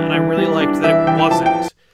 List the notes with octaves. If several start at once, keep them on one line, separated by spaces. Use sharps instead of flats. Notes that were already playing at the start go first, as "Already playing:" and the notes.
Already playing: E3 G3 D4
E3
G3
D4
E3 E5
E3 G5
G5
F3 A5
G5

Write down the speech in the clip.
and I really liked that it wasn't